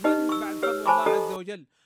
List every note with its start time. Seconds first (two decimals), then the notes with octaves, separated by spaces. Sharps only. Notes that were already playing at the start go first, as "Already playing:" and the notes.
0.04 D#4 G4 B4 D#5
0.29 C#6 E6
0.63 G4 B4 C#5 E6
0.86 C5 G#5 A5 B5 C#6 D6
1.06 G4 A4 D#5 A#5 D#6